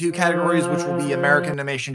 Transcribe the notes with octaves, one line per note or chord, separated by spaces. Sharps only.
F3
F3